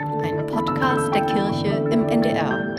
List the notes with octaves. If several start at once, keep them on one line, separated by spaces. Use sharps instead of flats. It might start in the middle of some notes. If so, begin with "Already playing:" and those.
Already playing: D3 A5
A3
E4
E2 B5
D3 E6
G6
A3
E6
E4 G5
E2
D3
A3 E5
E4 E5
D5
E2
A2
G3 G6